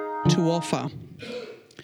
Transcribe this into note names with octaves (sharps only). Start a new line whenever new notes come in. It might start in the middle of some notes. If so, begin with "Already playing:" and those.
Already playing: D#4 G#4 F5
D3 F3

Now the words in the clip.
to offer.